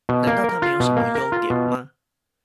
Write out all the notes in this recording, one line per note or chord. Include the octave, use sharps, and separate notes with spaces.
B2
A#3
A#4
F4
B2
A#3
A#4
F4
B2